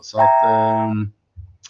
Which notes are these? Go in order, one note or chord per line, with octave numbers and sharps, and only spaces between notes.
E5 G5 A#5 G#6